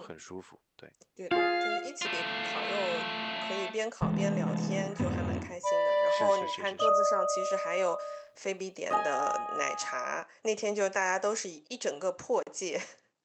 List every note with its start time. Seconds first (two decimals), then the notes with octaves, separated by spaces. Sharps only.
1.31 F4 G#4 F5
2.02 A3 F4
4.02 C3 E3 G#3 A3
4.99 F2 G#2 D3 B3
5.64 D5 B5
6.79 D5 D#5 D#6
8.90 D#5 G#5